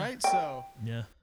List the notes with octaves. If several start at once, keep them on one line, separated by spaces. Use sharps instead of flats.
G5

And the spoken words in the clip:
right? So, yeah.